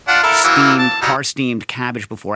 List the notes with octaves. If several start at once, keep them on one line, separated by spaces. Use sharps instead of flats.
D4 F4 F#5
E4 A4 A#4
E3 F#3 A#3
A5
F#3 G3 D#4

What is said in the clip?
steamed, par steamed cabbage before.